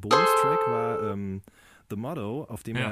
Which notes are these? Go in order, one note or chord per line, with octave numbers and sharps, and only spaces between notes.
G#4 A4 C5 C6